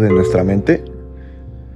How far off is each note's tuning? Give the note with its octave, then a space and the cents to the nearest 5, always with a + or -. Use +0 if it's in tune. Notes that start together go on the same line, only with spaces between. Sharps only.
F#4 +0 A4 +0